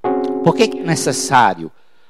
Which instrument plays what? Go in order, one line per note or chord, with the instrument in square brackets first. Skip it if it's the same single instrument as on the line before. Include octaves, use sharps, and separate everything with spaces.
[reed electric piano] C4 C#4 F#4 G#4